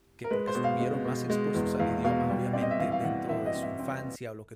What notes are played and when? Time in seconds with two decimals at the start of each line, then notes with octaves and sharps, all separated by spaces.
0.24 A#4
0.30 G#3 B4
0.47 C5
0.55 B2
0.64 F5
0.80 G#3
1.05 B2
1.30 G#3
1.55 E2
1.79 E2 F5
2.04 B2 F5
2.30 G3
2.53 C4 D5
2.62 D#5
2.71 E5
2.79 E3 F5
2.92 F5
3.04 E3 F#5
3.29 E3 E5
3.46 D#5
3.54 C4
3.62 E5
3.79 C4